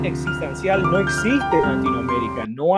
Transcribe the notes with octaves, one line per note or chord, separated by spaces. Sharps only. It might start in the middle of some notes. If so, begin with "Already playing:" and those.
Already playing: D2 C3 F3
F6
D2 C3 F3 F6
D6
F6
G6
F6
G6
G5
A#5
F1 F2 C3 G3 F6
D6
C6